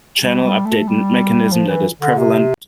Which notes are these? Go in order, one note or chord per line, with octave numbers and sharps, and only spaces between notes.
G3
G3
A3
G3
F3
E3
D3
C3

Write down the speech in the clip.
channel update mechanism that is prevalent